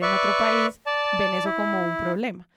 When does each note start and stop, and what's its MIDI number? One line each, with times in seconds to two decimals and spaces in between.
0.02 0.66 71
0.02 0.66 74
0.02 0.66 76
0.02 0.66 85
0.86 1.44 74
0.86 1.44 81
1.45 2.12 64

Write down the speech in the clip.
en otro país, ven eso como un problema.